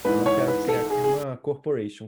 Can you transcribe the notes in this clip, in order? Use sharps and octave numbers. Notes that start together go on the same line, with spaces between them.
G#2 E3 B4
C#5
B4
A4
G#4
G#4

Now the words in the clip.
Eu não quero criar Sim. aqui uma corporation.